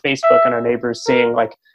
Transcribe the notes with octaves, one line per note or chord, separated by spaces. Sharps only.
E5
A#4